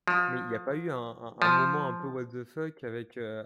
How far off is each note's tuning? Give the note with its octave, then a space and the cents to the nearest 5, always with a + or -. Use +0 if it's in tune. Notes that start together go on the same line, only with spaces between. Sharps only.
F3 +30
F3 -5